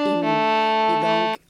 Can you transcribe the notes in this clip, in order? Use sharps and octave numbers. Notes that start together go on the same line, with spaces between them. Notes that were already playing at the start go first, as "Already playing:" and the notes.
Already playing: D4
A3
A3